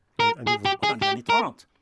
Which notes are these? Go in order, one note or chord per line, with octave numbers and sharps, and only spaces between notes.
A#4
G#4
G4
G#4
G4
A#4